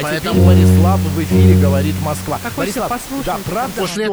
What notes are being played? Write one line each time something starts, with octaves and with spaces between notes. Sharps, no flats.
F#2
F#2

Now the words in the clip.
А Поэтому... теперь Борислав в эфире говорит Москва. Так Борислав, послушать. да, правда, После что...